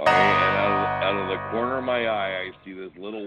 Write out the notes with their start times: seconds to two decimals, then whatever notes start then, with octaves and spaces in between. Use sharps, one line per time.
0.06 G1 D#5 F#5 A#5 E7